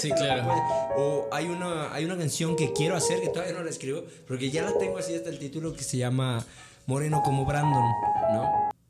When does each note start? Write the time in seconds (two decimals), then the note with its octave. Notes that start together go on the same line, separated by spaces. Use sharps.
0.10 E5
0.30 G5
0.50 A#5
0.70 E5
0.90 C#5
2.48 A#4
2.62 G4
2.75 G#4
3.01 A#4
3.27 B4
4.46 G4
4.56 G#4
4.67 A#4
4.76 B4
4.86 C#5
7.12 G#5
7.23 G5
7.63 A#5
7.72 G#5
7.81 A#5
8.03 G#5
8.15 G5
8.22 E5
8.43 G#5
8.53 G#5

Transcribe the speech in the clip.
Sí, claro. O hay una, hay una canción que quiero hacer que todavía no la escribo, porque ya la tengo así hasta el título que se llama Moreno como Brandon, ¿no?